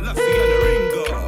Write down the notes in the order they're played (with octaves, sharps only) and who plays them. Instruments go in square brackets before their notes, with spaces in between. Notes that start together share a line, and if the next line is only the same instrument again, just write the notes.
[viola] A#4 [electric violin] B4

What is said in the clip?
lassie and the ringer.